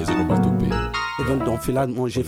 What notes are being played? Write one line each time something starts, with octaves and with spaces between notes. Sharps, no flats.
F2 D#4 F#4 A5
A2 C#3 F#3 A#3 B3
A#1 A#3 G#4 A#4 E6 F#6
A#5 C6 C#6 D#6 F6 A#6
E4